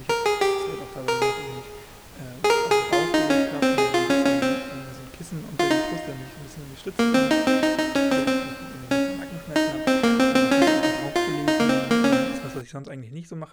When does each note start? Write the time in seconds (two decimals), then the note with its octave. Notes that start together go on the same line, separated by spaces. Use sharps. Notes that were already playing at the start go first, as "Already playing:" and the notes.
0.09 A#4
0.26 G#4
0.41 G4
1.08 A#4
1.22 G#4
2.44 G#4
2.50 A#4
2.71 G#4
2.93 F4
3.14 D#4
3.30 C#4
3.62 C4
3.78 G#4
3.94 F4
4.10 C#4
4.26 C#4
4.42 C4
5.59 F4
5.70 D#4
6.99 A#3
7.14 C4
7.31 D#4
7.47 C4
7.63 D#4
7.79 D#4
7.95 C#4
8.11 C4
8.27 C4
8.91 C#4
9.56 D#4
9.87 C4
10.03 A#3
10.20 C4
10.36 C4
10.51 C#4
10.62 F4
10.67 D#4
10.84 D#4
11.16 F4
11.48 D#4
11.60 A#3
11.69 C4
11.91 A#3
12.04 C#4
12.12 C4